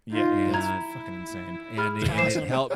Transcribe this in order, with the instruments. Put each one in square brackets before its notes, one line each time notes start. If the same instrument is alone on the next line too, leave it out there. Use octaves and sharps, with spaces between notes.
[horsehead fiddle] D#4 F4
[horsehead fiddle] E4 [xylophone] A#5 G#6
[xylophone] G#4 B5 F6
C5 C7 E7